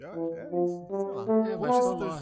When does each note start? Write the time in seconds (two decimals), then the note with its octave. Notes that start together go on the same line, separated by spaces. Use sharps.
0.14 E3
0.52 F3
0.91 G3
1.28 A3
1.66 B3